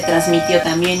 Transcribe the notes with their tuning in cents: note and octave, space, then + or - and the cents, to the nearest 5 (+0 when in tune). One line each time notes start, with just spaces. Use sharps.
D#5 +0 G5 -15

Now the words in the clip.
transmitió también